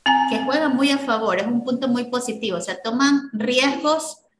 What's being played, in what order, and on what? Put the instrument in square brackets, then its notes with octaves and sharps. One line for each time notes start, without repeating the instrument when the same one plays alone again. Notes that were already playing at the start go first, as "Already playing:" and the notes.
[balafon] C4 G#5 A#5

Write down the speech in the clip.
que juega muy a favor, es un punto muy positivo, o sea, toman riesgos